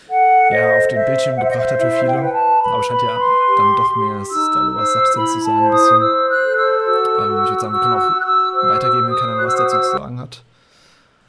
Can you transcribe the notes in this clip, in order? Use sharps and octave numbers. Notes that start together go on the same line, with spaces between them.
A4 F#5
C5 D#5
C5 E5
C5 F#5
E5
D#5
E5
E4 E5
G5
F#5
B4 G5
A5
B4 B5
B5
B4
C6
G4
G4
D#4 E6
C5 E6
E4 B5
A5
C5
D#6
C5 E6
F#6
A4
E6
F#4 E6
F#4
F#4 E6
E6
F#4
F#6
E6
C5 E6
E6
C5
D#6
F#4 F#6
E6
D#6
E6
C5